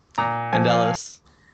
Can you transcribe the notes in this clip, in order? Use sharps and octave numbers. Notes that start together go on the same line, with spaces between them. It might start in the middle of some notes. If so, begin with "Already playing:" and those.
A#2 A#5
F3 G#5
F5